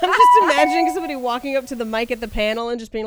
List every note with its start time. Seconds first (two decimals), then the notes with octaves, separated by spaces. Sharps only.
0.19 B5
0.57 F#5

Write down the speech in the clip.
I'm just imagining somebody walking up to the mic at the panel and just being